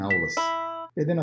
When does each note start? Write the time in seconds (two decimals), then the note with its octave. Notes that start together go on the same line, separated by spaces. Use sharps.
0.11 B6
0.37 E4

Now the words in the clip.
aulas, perdendo